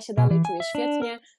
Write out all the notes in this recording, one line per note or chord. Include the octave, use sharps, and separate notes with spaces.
B2
E3
G#5
E5
D4
A#4